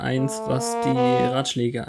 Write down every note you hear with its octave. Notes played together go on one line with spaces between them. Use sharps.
A3
A#3
B3